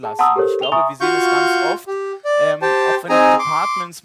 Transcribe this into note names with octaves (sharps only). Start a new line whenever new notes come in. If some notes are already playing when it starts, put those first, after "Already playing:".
G#4 A5
F#5 A5 A#5 C6 D#6 E6
G4 A4 A#4 C5 C#5
G#4 G5 F7 G7
E5 G#5 A#5 C6 C#6 D#6
F4 F#4 F5 C#6 G6
G4
D5
G4 C5 G5 A5
C4 D#4 G#4 G#5 A#5
C6 D6